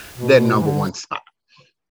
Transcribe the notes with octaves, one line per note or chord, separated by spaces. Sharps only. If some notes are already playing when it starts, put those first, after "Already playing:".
B2
E3
D3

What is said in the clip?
that number one spot